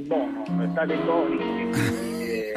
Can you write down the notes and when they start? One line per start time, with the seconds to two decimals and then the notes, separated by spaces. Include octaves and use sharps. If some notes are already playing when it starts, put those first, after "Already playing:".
0.11 C#4 D#4
0.48 F3 C#4
0.88 C#4 D#4 E4 G#4 D5 E5
1.38 F#2 A#3 E4 F4 A#5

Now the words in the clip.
buono, state buoni, e quindi eh,